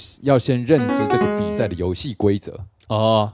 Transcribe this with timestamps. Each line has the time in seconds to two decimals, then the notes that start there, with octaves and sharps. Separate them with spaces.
0.78 B3
0.89 C#4
0.99 G#4
1.10 F#4
1.21 G#3